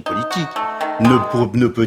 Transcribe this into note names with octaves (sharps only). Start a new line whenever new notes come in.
D#4
F#4
A3
D#3
G#3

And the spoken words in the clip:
politique, ne, peut